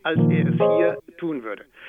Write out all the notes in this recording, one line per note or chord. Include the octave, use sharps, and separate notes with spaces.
A#2 D#3 F3 A#3
G#4 C5 C#5 D#5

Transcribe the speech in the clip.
als er es hier tun würde.